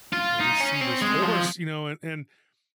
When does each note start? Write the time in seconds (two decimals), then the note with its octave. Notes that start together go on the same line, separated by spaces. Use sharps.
0.13 F4
0.40 D#4
0.61 C#4
0.81 C4
1.01 G#3
1.22 F3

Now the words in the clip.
you know, we see this horse, you know, and and